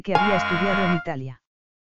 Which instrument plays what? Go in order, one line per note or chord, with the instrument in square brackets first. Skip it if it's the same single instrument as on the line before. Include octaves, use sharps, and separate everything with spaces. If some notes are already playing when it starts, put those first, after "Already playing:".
[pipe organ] F#2 G#3 C#6 [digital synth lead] F5 [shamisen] G#5